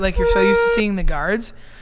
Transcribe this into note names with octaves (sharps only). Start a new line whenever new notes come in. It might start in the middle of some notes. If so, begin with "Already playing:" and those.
A#4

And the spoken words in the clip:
Like you're so used to seeing the guards,